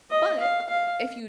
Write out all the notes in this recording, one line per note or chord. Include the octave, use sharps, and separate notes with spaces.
D#5
F5
F5